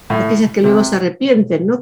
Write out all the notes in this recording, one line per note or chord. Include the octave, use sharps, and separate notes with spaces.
A2
C3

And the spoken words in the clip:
aquellas que luego se arrepienten, ¿no?